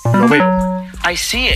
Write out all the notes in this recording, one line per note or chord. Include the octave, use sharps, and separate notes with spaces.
A#2
G3
A#3
D4
F#3